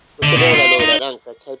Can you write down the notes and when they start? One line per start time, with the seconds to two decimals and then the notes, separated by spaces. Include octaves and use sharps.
0.23 D3
0.35 B2 B3
0.51 F4
0.80 D#4